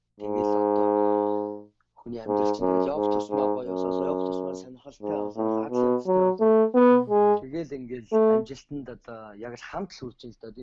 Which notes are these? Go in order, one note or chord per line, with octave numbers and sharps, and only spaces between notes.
G#2
G#2
F#2
G#2
G#2
F#2
G#2
A2
B2
F#3
A3
B3
G#3
A3